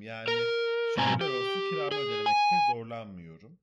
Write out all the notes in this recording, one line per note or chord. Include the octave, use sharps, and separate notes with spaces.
A#4
G#2 B2 C4 G#5 A#5
G4
G#4
G#5